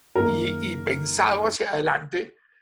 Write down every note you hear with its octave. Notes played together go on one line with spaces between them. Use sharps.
F#2 D#3 A#3 A#4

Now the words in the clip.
y, pensado hacia adelante